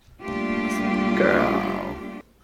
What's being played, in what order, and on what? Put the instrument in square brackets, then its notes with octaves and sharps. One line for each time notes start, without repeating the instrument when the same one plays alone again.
[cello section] G3 A3 A#3 D4 F4 G4